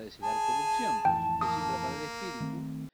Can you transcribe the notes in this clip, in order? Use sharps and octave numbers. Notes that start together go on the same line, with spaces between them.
G#4 G#5 A5
F2 A2 E3 G5
A#3 D#6
D#3 A3 C4